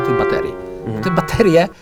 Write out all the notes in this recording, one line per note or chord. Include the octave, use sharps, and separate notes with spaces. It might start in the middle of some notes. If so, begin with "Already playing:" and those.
Already playing: F#3 F4 G4
F#2
D#3
E4 F#4
F#2
E4 F#4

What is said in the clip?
tych baterii. Mhm. Te baterie